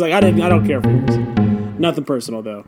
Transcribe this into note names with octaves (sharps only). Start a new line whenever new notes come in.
G#2
G#2
A#2
C3
A#2
G#2